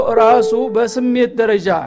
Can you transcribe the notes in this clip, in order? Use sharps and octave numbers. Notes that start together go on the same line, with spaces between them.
A4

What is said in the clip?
ራሱ በስሜት ደረጃ